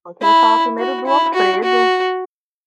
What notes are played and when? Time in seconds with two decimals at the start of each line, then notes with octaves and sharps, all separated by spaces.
0.22 E4
0.79 F#4
1.06 E4
1.34 F#4
1.63 F#4